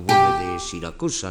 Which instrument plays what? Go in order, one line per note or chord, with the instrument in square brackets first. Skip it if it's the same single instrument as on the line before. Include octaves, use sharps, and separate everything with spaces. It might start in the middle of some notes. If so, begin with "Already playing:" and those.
[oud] G4